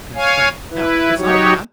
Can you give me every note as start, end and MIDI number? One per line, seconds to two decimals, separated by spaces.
0.15 0.49 73
0.15 0.49 77
0.15 0.49 80
0.70 1.14 64
0.70 1.14 71
1.17 1.54 54
1.17 1.54 63
1.17 1.54 66
1.17 1.54 67
1.17 1.54 73